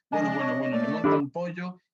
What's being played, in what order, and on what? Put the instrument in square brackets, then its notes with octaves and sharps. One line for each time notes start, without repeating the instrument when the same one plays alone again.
[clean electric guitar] F3 G#3 G#5 [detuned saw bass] D4 [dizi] D#5
[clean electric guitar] C#5
[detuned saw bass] A3 [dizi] D5
[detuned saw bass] D#3 [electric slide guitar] D4 G4 A4 [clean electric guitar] E4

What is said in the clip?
Bueno, bueno, bueno, le monta un pollo.